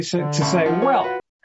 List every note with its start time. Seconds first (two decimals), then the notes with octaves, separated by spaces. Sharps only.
0.19 D3
0.41 A1 A5 B5
0.66 F3 F4 F#5
0.82 C#5
1.01 F#4 B4